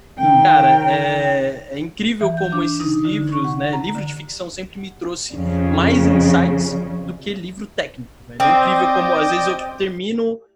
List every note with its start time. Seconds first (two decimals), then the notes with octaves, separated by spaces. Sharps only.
0.19 D#3 G5
2.21 E3
2.37 G6
2.52 D4
2.80 D#4
3.05 D3
3.32 C#6
3.44 F#5
3.73 A#5
3.95 D3
5.34 F2 C#3
8.40 C4 D5 D#5 G5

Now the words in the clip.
E, hum. cara, é, é incrível como esses livros, né? Livro de ficção sempre me trouxe mais insights do que livro técnico, velho. É incrível como às vezes eu termino